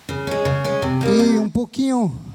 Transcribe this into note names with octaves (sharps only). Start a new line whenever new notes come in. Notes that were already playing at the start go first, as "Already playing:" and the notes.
C#3
G#3 C#4
C#3
G#3 C#4
C3
G3 A#3 D#4
C3